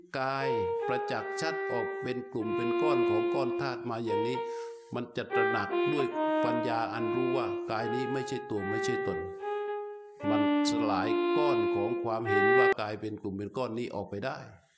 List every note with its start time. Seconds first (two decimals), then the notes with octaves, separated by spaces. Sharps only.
0.40 A#4
0.80 G#4
1.20 G4
2.44 F4
4.08 A#4
5.31 G4
5.71 F4
6.13 D#4
6.95 F4
7.77 G#4
8.58 G4
9.41 G#4
10.22 D4
11.04 F4
12.27 G4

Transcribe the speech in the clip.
กายประจักษ์ชัดออกเป็นกลุ่มเป็นก้อนของก้อนธาตุมาอย่างนี้มันจะตระหนักด้วยปัญญาอันรู้ว่ากายนี้ไม่ใช่ตัวไม่ใช่ตนมันสลายก้อนของความเห็นว่ากายเป็นกลุ่มเป็นก้อนนี้ออกไปได้